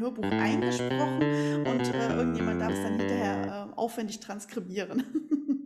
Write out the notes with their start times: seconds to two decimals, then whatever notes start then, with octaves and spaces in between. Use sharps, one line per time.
0.23 G2
0.31 A2
0.62 B2
0.79 B2
0.91 C3
1.21 D3
1.65 C3
1.79 B2
1.93 C3
2.09 E2
2.40 F2
2.69 G2
2.99 G2